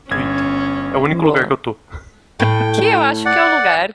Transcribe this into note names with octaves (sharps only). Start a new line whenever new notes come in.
G1 C#4 G#6
A2 G5
D5 F#5